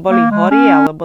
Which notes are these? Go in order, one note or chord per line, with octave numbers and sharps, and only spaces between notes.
A#3
G#3
C#4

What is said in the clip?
boli hory, alebo